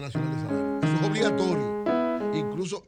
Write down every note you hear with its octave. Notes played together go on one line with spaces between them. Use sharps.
D#3
G#3 C#4
D#3
G#3 C#4
G#3
B3 E4
G#3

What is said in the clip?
Nacional de Salario. Eso es obligatorio. Incluso